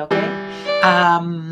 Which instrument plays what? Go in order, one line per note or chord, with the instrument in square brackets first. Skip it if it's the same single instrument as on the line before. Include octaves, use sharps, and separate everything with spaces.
[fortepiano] E3 G3
[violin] D5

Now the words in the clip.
¿Ok?